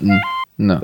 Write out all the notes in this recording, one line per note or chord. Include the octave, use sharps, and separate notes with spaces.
F5
C6